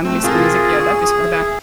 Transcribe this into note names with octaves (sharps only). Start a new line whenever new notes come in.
A3 C4 E6
C3 F4 G#4 A#4
C#6 D#6
E5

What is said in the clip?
английском языке, да, то есть когда